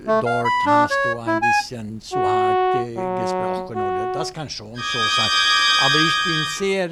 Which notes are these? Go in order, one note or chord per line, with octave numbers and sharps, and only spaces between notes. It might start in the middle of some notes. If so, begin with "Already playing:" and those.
A3
F5
B5
D4
C#5
E4
G#5
F#4
F#3
F#4
D6 D#6 G6 G#6 A#6